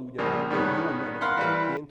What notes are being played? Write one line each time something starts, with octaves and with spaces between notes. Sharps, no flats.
A#1 A#2 C#3 F3 G3 A#3
G2 D#3 G3 G#3 B3 C#4
A#4 F5 F#5 B5 C6
E3 G3 B4